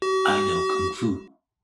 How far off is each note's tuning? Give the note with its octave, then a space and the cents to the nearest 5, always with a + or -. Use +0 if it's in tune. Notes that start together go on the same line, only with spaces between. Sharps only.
F#4 +45